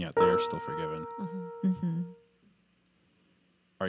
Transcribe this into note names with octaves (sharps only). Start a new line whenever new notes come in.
A#4 E6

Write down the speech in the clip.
yet they are still forgiven. Are